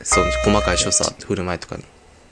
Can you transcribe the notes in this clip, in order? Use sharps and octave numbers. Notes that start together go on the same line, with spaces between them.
B1 D#5 D#6 C7